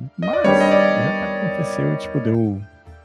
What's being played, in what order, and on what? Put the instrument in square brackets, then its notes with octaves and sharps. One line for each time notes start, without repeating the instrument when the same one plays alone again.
[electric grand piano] D#5
D5
[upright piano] D#3 G3 B3 D4 G4 [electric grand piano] C#5
[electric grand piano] D#5
D5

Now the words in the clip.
Né? Mas já aconteceu, tipo, deu